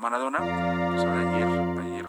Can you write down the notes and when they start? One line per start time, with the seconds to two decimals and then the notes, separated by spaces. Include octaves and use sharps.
0.39 F2 F4 D5 F5 A#5